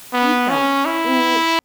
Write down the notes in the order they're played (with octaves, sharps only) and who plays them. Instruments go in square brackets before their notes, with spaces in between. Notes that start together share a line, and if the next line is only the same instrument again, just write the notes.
[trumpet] B3
C#4
E4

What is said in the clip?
Então, o